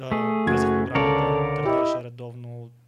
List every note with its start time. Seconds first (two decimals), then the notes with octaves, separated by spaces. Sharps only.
0.12 A3 G#4
0.46 F#1 F#4 G#6
0.95 C#2 D3 A4 A#4 C#5 D5
1.65 E4 G4 D#5